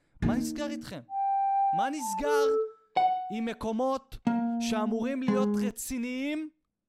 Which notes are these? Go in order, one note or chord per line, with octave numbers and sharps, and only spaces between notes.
A#3 D#4
G5
A5
A4
F#5
A#3
G#3